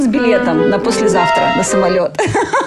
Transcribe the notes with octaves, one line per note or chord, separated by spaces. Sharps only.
B3 B4
G#4 B4
G3 C4 A4
E5 F5 A#5
G4 C5 D#5